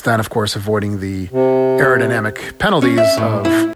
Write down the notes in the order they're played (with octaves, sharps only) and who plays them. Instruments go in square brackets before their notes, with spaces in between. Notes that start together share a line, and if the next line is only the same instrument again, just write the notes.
[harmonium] C3
[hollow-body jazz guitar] C#4
E5
A2
E4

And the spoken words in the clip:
then, of course, avoiding the aerodynamic penalties of